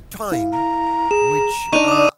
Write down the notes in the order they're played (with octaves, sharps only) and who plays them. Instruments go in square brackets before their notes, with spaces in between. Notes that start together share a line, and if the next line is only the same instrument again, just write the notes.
[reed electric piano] E4 F5
[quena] A#5
[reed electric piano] G#4 [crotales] E7
[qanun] D4 D#4 [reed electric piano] D5 D#5 [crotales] C#6 D#7 F7
[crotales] D6 D#6